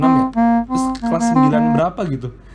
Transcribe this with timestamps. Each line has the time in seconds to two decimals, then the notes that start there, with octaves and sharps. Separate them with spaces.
0.02 C4
0.36 A#3
0.69 C4
1.02 A#3
1.20 A#3
1.35 C4
1.53 A#3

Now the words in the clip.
ya. Terus kelas 9 berapa gitu.